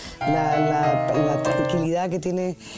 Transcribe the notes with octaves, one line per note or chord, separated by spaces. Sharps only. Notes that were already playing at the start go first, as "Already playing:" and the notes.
C3 F5 G5
D#3 E5 F#5
C3 D#5 F5
D#3 C#5 D#5
C3 C5 D5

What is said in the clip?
La, la, la, tranquilidad que tiene,